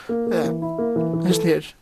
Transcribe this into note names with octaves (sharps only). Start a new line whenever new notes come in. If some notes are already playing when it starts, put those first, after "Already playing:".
A#3
A#3
E3
E4
A#3
E3
E3
A4